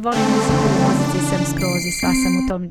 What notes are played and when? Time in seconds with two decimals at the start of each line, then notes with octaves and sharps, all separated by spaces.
0.12 D3 A3 C4
0.49 C#3 E3 B3
0.99 D4
1.58 C7 D7
2.03 C4